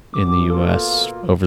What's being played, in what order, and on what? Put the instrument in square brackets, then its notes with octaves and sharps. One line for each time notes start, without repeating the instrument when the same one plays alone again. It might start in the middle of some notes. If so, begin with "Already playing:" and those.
[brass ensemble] F#2 [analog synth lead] D6
[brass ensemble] B2 A#3 F4 [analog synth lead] A4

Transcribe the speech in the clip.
in the US over